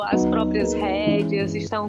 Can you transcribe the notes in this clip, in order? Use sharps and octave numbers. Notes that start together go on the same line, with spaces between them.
F#3 B3 D#4 F#4 B4
A#3 D#4 G#4 B4
E3 G#3 C#4 E4 G#4